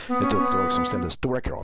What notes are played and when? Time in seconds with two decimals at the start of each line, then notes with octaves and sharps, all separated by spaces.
0.09 B3
0.23 C#4
0.38 B3